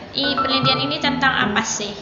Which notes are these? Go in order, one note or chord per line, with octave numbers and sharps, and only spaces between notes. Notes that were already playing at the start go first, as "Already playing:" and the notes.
B3 F#6
E6
D6
D3 E6
E2
G#3